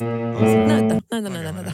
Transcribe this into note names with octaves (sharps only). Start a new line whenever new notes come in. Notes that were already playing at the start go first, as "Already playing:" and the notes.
Already playing: A#2
A2